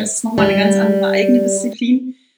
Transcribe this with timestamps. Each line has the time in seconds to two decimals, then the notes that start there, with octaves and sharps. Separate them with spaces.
0.38 G3